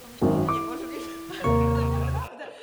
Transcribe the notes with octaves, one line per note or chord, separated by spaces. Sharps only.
G#1 F#2 D#3
E4 D6
D#2 C3 A#3 A#4 C#6